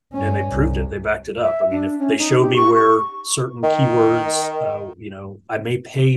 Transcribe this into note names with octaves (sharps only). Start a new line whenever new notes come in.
G2 C#4
C2
E5
D4
C#4
D#4
G4
C#6
C#6
D#3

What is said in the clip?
and they proved it. They backed it up. I mean, if they showed me where certain keywords, uh, you know, I may pay